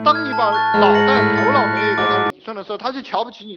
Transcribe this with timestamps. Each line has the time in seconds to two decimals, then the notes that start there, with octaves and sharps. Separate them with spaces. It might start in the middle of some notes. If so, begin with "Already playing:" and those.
Already playing: A2 A3
0.12 F6 G#6
0.32 A5
0.52 C#6 F#6 A6
0.74 G#2 G#3 F6
0.94 A#6 C#7 F#7
1.15 A2 A3 F6
1.36 A6 C#7
1.56 F#6
1.77 A6 D7
1.98 G#2 G#3 D6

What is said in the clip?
当你把脑袋、头脑没有给他理顺的时候，他就瞧不起你。